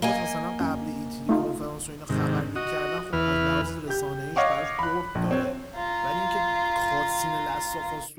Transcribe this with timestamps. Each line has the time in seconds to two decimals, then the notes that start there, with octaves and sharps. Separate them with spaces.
0.02 A#3 D#5 G#5
0.60 F#2
1.29 A3 D#4 F4
2.10 G#2 C3 D#3
2.56 F#4 D#5
3.13 E2 E3 B4 F6
3.88 G4 G6
4.36 C#5 D#5 F5 F#5 C#6 D6
4.79 B5 F#6
5.15 A#1
5.31 C4 C#5
5.75 F4 A#5